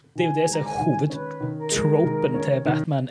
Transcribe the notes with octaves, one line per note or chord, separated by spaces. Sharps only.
D#3 G#5
G#3 A#5
G#5
D#3
C#4 B4
D#3
A#4
G#3
D#3
C#4
D#3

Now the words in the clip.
det er jo det som er hovedtropen til Batman.